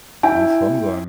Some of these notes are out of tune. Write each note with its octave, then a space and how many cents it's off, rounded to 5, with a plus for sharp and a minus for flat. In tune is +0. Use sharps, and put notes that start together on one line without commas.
E4 +0 G5 +5